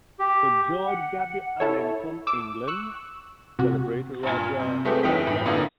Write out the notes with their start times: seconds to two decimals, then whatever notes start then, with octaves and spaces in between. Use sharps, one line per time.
0.19 G4
0.84 F#5
1.60 E4 A4 C#5
2.27 D6 E6
2.68 C#6 E6 F#6
3.59 C3 F#4
4.23 G2 A#2
4.59 C3
4.85 G#3 A3 B3 C4 G4
5.03 F#1 E3 D#4 E4 G5 B6
5.27 A2
5.45 F#2 D3 A#3 B3 D#4 E4